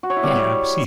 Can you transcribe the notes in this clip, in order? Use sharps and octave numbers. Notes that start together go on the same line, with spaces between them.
F#4
C#5
E4
G3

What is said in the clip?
Ja, precies.